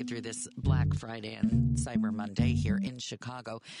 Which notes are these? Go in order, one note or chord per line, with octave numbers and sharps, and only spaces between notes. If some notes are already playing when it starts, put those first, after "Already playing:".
Already playing: B3
G#1 F#2 D3
A3
D2 C3 A#3
A3
G#1 F#2 D3 A#3
G3